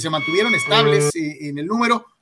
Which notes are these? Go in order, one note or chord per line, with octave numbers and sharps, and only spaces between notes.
C#6
D3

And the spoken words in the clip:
se mantuvieron estables en el número.